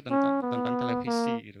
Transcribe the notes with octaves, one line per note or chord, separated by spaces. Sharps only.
C#4
B3
A#3